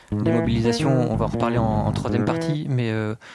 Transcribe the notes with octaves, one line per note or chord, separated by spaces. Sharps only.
G#2
E3
C2
A#3
D#3
G#1
A#2
C2
G1
G#2
E3